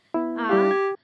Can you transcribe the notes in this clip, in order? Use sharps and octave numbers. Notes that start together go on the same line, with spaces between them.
B3 E4
G3 E4 G4 F5
G#6